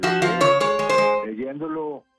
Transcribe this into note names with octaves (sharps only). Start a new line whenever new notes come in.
F3 F#4
F3 F4
C#3 C#5
G#3 C#5
G#3
C5
G#3